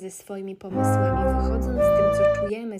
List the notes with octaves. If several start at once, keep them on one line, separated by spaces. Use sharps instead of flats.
G#2 C4
C2
A1 D5